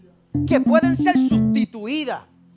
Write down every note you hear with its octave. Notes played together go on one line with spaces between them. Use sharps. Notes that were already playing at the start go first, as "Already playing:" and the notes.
F2 C3 D4
C4
A#3
E2 C3 C4
D4
C4
E2 C3 A3